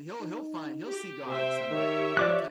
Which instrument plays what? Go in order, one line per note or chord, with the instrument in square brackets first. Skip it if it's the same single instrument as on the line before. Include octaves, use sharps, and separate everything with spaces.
[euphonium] D#4
[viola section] G4
[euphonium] C3 [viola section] C5 E5 G5
[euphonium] D#3 [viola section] G4 C#5 E5
[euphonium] F3 [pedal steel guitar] D5 D6 F#6